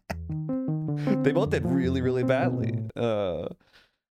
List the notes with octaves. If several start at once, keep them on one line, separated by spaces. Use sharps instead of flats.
E2
D#3
C4
D#3
D3
C4
D3
F2
F3
F2
B2
C4
B2
A2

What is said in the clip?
they both did really, really badly. Uh,